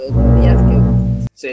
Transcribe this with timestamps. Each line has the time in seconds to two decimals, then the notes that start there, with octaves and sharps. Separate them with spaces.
0.11 B1 A#2